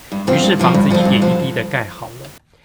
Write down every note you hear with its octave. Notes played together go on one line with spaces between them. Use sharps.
G2
D3 F3 C4 F4
G2
D3 F3 C4 F4
G2
D3 F3 C4 F4
G2
D3 F3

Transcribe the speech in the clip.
于是房子一点一滴的盖好了。